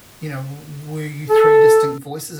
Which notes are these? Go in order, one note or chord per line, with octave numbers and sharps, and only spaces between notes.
A4